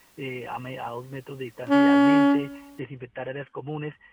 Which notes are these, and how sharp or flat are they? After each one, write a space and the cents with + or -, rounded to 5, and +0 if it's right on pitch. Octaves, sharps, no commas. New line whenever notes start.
C#4 +30